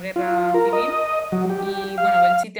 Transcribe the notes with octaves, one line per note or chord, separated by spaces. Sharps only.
F4
A#4
D#5
F#3
G4
F5